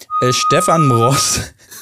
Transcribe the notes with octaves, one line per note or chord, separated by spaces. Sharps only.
D#6